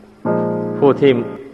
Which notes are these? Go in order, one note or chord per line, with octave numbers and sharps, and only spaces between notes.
A#2 F3 G#3 D#4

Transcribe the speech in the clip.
ผู้ที่